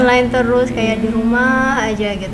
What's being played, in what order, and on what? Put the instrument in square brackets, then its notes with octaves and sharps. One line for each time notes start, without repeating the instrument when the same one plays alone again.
[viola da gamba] A#2
A#3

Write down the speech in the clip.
online terus kayak di rumah aja gitu.